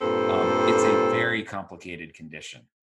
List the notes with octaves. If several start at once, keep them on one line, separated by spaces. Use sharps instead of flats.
G2 A#2 C4 A4